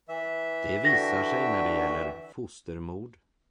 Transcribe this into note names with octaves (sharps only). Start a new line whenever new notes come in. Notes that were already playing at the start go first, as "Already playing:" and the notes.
E3 E5
D3 F#4 G5 A#6